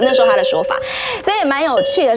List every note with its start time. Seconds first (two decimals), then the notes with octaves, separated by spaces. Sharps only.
0.02 C#5
0.09 C5
1.77 C#5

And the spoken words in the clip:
那时候他的说法，所以也蛮有趣的。